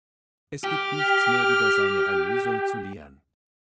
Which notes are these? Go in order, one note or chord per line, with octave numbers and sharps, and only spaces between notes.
G4 F6